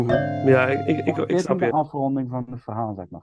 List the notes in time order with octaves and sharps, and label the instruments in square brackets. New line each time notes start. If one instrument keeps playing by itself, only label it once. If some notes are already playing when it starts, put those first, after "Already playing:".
[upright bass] G#2 B2 [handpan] D3 C4 [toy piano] C#5 D5 E5 [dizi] F5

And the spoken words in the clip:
mhm. Ja, ik, ik, ik, ik snap je. de afronding van het verhaal, zeg maar.